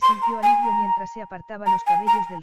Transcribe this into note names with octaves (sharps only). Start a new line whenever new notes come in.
C6
A#5
G#5
A#5
A#5
G#5
A#5